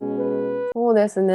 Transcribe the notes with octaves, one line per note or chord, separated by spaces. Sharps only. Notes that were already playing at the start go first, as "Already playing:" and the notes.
Already playing: B2 G#3 C#4
B4